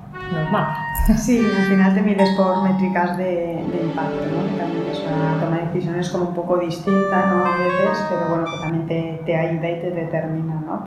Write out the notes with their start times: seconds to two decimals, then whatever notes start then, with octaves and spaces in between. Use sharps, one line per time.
0.13 F#4
0.43 A#5
1.37 G4
2.18 G#5 A#5
3.50 G3 C#4 D4 A4
6.87 D5
7.45 C5
7.69 C#5
7.85 D#4
8.46 D6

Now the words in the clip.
normal. Sí, al final te mides por métricas de, de, impacto, ¿no? que también es una toma de decisiones como un poco distinta ¿no? a veces, pero bueno, que también te, te ayuda y te determina, ¿no?